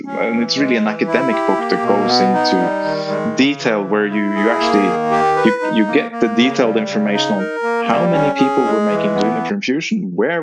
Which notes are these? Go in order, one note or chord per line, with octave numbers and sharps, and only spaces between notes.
C#4
E3
G#3
E3
E4
G4
A#3
B2
B3
D#4
G3
D#3
G#3
C#3
E3
C#3
E4
G#4
A#3
D#3
G4
B4
D#4
A#3
A#3
C#3
G3
C#3
D#4
A#4
A#3
G3
C#4
G#4
G#3
E3
B3